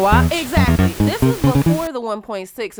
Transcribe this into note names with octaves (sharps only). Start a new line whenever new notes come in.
E2
F#2
E2
F#2
G#2
C3
C#3
C#3
E3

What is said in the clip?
watch. Exactly. This was before the 1.6.